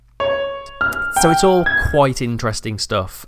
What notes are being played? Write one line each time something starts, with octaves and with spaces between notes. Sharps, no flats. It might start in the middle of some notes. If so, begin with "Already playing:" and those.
C#5
F6
G5
G#6